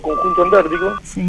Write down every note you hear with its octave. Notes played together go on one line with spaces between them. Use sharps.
D6
D6
C#6
D6
F#6